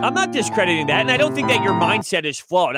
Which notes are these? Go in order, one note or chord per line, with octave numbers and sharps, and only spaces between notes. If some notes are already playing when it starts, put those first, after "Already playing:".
Already playing: A#2 G5
A#2
A2 G#5
A5
A2 A5
A5
C3 B5
C3
A2 B5
A#5
A2 A#5
A5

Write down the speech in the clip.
I'm not discrediting that. And I don't think that your mindset is flawed.